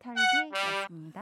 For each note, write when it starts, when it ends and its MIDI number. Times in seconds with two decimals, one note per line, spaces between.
0.15 0.38 78
0.53 0.83 55